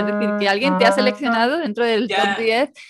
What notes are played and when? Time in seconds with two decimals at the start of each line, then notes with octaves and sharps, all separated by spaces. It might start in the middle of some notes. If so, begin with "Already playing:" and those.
Already playing: G#3
0.64 F#3
0.80 G3
0.97 G#3
1.26 A#3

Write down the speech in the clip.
Es decir, que alguien te ha seleccionado dentro del top 10